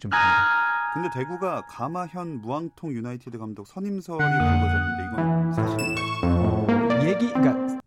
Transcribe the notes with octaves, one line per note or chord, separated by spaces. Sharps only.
G#5 A#5 D#6 F6 F#6
D3 F#5
F2 A#3 D#6
E3
A2
E7
C#6
F2
A2
A#3
D5
C4